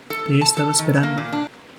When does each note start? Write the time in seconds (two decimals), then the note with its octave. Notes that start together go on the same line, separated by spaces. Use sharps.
0.10 A4
0.41 A5
0.57 A4
0.79 D#3
1.03 A#3
1.18 A#2
1.32 D4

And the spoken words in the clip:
Te he estado esperando.